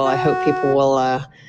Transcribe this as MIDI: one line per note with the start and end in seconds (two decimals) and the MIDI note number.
0.05 0.72 66